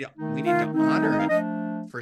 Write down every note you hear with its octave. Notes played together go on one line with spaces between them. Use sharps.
D#3 A3 D#4
F4
D#3 A3 C4 D#4
A4
D#5
F5
F3 A3 D4 D#5